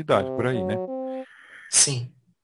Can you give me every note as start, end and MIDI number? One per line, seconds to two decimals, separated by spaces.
0.11 0.42 48
0.53 0.87 54
0.88 1.23 60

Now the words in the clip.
idade, por aí, né? Sim.